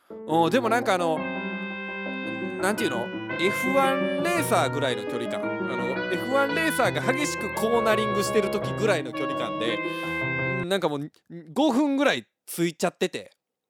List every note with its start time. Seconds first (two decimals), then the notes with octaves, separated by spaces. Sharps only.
0.10 A3
0.29 A#2
0.46 A#2
0.64 C4
0.82 C4
0.99 C4
1.17 F#2 C5
1.35 G3
1.52 G3
1.70 G3
1.88 G3
2.06 C4
2.23 A2
2.41 F#3
2.59 B1
2.76 A2 B4
2.94 F#3
3.13 A2
3.29 G1 C5
3.47 G1
3.66 F#3
3.82 F#3 D5
4.01 F#3
4.18 F2
4.36 B2 A#4
4.54 B2
4.72 B3
4.89 B3 G#4
5.07 D4
5.25 G#3
5.42 A2 A#4
5.59 F#3
5.78 B1
5.95 B1 B4
6.13 A2
6.31 A3
6.49 E2 B4
6.66 E2
6.83 C3
7.02 F3 C5
7.20 E2
7.38 E1
7.54 G#3 C#5
7.73 C#2
7.90 B2
8.09 C#2
8.26 G#3
8.43 C#2
8.61 C3 C#5
8.79 D#3
8.97 D#3
9.14 D#3 C#5
9.32 G1
9.50 D#3
9.67 E3 C5
9.85 E3
10.03 E2
10.21 C3
10.39 C3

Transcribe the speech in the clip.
うん、でもなんかあの 何て言うの？F1 レーサーぐらいの距離感。あの F1 レーサーが激しくコーナリングしてる時ぐらいの距離感で なんかもう5分ぐらいついちゃってて。